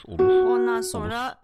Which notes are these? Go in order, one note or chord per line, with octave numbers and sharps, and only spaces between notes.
F#4